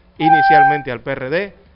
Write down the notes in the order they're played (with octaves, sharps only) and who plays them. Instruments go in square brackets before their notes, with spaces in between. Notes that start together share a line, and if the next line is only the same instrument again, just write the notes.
[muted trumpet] G5